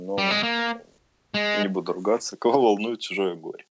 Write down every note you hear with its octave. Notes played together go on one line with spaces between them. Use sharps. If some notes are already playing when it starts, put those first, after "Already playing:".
G3
G#3
A#3
G#3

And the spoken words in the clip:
Но не буду ругаться, кого волнует чужое горе.